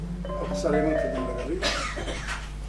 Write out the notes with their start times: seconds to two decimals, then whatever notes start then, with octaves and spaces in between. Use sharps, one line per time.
0.25 C#5
0.29 F#4 D5
0.51 C#4 D5
0.73 A#4 D#5 F5
0.91 D#5
0.95 C#5 D5 E5
1.18 F#4